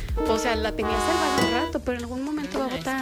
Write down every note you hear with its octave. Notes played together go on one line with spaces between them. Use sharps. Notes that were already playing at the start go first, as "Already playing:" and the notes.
D#4 A4 A#4
G#3 F#4
E4 B4